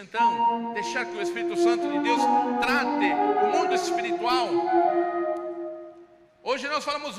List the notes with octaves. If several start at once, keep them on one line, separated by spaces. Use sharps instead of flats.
A#3 A#5
F4
F4
D4
A#5
B3 G#5
D4 A#5
G#5
F#5
G#4 G#5
F#5
F#4 F5
F4
G#5
F#5
F5
D#5